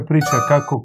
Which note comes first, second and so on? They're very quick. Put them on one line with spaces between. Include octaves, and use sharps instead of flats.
F#5 D5 D#6